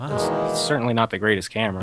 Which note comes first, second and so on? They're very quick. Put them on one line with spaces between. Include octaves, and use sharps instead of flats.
G#3 B2 E2 A#3 D#3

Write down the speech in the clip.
Wow. It's, it's certainly not the greatest camera.